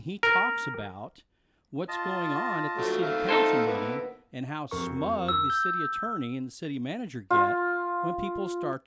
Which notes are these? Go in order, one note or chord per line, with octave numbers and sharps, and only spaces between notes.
A#4
F4 D#5 A5
F3 F#3 A3
D#3 A3 E5 F5
D#4 A4 C5
A#3 B3
F2 A#4 C#6
E6
G6
F4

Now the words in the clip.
he talks about what's going on at the city council meeting and how smug the city attorney and the city manager get when people start